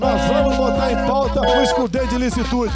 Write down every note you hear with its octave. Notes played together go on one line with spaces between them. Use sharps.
G#3 C4 C#5 F5
B4 E5 F#5 A5 G#6